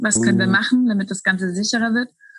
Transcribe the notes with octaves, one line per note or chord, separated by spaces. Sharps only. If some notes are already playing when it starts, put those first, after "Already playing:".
A2
A#2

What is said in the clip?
Was können wir machen, damit das Ganze sicherer wird?